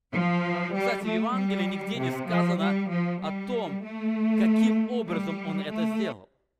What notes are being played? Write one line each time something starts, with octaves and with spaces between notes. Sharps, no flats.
F3
G3
A3
G3
C3
F3
G3
F3
G3
A3
G3
A3